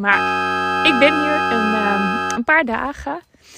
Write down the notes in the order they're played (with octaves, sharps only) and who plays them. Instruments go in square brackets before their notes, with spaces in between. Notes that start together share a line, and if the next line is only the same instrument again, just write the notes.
[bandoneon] F#2 G#5 D#6 E6 G6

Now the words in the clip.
Maar ik ben hier een, um, een paar dagen.